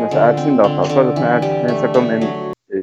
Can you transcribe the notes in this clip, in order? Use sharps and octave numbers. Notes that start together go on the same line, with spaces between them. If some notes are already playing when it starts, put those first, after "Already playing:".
Already playing: F3 G#3
D3
C4
D3
D3
E3
G3
A3
A3
F#3